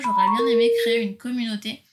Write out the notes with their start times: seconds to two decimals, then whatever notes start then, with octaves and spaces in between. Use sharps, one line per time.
0.04 B5
0.16 A#5
0.27 C#6
0.39 A#4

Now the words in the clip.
j'aurais bien aimé créer une communauté.